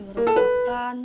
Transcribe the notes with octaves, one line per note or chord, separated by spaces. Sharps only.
A#3
A4
B4